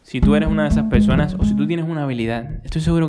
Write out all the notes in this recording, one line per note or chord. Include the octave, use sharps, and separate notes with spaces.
G#3
G#3
A3
G#3
E3
F#3
G#3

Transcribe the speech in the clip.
Si tú eres una de esas personas o si tú tienes una habilidad, estoy seguro